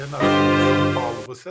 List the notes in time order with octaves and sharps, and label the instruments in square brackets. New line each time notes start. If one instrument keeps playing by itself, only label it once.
[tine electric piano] G2 D3 D#5 [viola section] F4 G4 C5